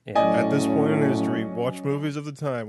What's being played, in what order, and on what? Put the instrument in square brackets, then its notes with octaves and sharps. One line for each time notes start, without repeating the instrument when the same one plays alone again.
[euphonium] A2 [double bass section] F#3 C#4 [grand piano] D5 D#5 G#5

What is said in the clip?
Yeah. At this point in history, watch movies of the time.